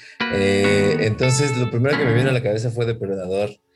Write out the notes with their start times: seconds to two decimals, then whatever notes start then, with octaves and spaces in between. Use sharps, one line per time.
0.21 A#3 F#4 B4
0.64 D#2 D#3 B3 F#4 C#5
1.23 A4
1.93 D2 D3 F#3 A#3 B3 C#4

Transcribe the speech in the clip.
Eh, entonces, lo primero que me vino a la cabeza fue Depredador